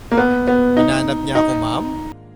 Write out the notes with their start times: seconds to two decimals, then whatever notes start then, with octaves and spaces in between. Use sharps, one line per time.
0.11 A#3
0.17 B3
0.47 B3
0.77 D#4
1.35 D#4